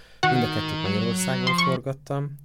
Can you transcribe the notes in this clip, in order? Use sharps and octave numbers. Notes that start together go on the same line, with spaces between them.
D#3 F#4 F#5
F#3
F3 C6
C#6